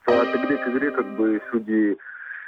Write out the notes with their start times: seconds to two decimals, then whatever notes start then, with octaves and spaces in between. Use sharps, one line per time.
0.08 C4 G4 D5 D#5